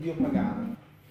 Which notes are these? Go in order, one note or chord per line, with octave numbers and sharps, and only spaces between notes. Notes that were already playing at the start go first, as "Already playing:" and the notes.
C4
C#4
G3
A#3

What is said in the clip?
Dio pagano.